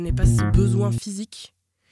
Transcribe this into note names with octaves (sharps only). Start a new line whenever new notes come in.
B2
A#2
G#2
A#2